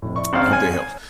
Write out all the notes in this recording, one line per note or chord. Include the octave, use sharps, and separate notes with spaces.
F1 A2
D5 E5 C#6
G#1 C#3 C4 F5 A#5 F#7
C#5 G#5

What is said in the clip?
hope that helps.